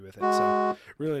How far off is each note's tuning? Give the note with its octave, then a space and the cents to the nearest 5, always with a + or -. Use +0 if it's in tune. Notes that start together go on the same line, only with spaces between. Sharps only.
G#3 +0 F#4 +0